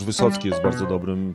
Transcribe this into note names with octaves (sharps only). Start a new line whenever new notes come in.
G3
F#7
C#5
B2
C5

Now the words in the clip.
Wysocki jest bardzo dobrym